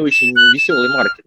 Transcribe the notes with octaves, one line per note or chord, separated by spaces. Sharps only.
E7
F#6
E7
F6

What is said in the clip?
очень веселый маркет